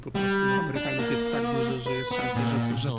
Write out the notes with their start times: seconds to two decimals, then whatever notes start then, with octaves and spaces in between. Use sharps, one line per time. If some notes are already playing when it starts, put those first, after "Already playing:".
0.15 G3
0.76 D4
0.99 A#3
1.86 B4
2.11 B3
2.36 A#2